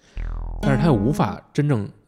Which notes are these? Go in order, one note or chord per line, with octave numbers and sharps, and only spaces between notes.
E1
G#3